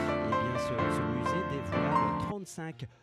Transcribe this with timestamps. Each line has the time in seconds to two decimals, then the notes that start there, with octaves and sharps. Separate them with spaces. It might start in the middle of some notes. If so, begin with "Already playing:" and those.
Already playing: F2 D3 F3 A3 E5
0.08 D5
0.32 C5
0.55 D5
0.78 F2 D3 F3 A3 C5
1.26 C5
1.72 F2 D3 F3 A3 D5
1.92 A#5
1.95 C6